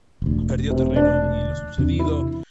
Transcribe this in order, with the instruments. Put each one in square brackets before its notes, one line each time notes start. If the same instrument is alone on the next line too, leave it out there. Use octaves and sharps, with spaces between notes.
[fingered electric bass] E1 D2
[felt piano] C3
D4
[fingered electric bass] E2 C3 D4
[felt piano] E4